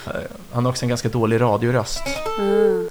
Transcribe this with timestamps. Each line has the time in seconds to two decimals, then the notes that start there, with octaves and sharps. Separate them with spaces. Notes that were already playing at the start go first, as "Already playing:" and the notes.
1.96 E4
2.06 C#4
2.16 D#4
2.26 A4